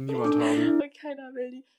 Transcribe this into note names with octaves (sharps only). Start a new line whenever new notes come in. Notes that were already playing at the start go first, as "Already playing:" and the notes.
A4
D4 D6
D4
E4